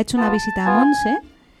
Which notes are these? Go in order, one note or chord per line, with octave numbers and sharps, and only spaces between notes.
B3 F4 A5
B3 F4 G#5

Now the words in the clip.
hecho una visita a Monse,